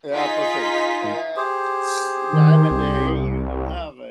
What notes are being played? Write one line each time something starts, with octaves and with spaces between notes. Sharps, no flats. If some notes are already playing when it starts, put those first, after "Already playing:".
D#4 F4 G#4 B6
G4 G#4 C5
D#3
C2